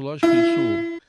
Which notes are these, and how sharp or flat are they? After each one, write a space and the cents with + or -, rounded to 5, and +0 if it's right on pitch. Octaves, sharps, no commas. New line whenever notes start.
E4 +30